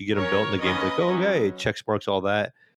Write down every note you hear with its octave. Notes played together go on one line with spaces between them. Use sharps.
F#3 C#4 A#4 C#5
D#3 A#3 C#4 B4 D#5
F#3 C#4